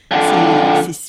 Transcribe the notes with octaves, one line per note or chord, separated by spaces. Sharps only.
F2 D3